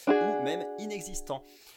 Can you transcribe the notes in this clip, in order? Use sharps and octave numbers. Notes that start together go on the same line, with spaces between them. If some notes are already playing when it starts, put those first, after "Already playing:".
D4 F#4 G#4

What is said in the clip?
ou même inexistant.